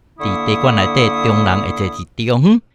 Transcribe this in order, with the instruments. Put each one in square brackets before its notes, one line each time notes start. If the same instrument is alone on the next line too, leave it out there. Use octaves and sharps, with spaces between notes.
[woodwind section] D3 A#3 E4 C#6 D#6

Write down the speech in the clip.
伫茶馆内底，中人或者是中方。